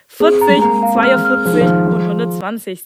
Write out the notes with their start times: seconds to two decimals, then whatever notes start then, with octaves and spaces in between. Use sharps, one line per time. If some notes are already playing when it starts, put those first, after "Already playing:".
0.20 C4 G#4
0.41 A#5
0.57 G#3
0.61 A#3 A#5
0.82 F5
0.95 C4
1.03 A#3 F6
1.25 F6
1.45 F3 G#4
1.53 D#3
1.61 F3
1.66 F6
1.86 F3 G#4
2.07 G#4